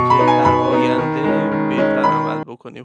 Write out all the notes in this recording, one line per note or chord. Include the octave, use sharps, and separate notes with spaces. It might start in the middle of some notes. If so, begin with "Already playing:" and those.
Already playing: B2 C#6
B5
B3 D#4
G#5
B2 B5
B3 D#4
D#3
G#3 C#4
D#3
G#3 C#4
D#3 B5